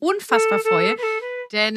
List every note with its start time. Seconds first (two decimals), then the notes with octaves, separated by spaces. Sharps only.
0.30 A4
0.64 A4
0.98 B4
1.03 A4
1.21 B4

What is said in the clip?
unfassbar freue, denn